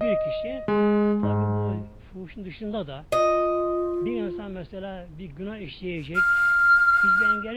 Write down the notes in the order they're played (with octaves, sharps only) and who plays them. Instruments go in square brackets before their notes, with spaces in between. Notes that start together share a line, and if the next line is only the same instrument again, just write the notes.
[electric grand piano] D#5
G#3
G#2
[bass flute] F4 [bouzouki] D#5
[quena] F6